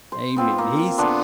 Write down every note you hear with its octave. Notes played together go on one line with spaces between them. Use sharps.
C5
B3 C4 F4
A#3
D3 B3 D4 F4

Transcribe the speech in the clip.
Amen. He's,